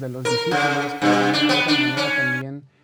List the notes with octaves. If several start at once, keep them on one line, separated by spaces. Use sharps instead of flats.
A#4
C#3
G2
D4
B3
D4
C#4